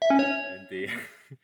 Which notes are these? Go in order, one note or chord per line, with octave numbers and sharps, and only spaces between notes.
E5
C#4
C#5